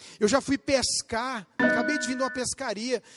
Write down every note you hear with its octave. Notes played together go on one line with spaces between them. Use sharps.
B3 D#4 F#6 A6